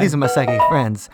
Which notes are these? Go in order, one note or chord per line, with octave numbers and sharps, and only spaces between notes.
B4 F#5
D#5
E5 B5